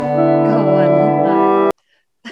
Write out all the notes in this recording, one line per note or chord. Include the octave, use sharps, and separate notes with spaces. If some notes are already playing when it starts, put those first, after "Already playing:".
Already playing: D3 B3
E4
E4
B3
E3 G3
E4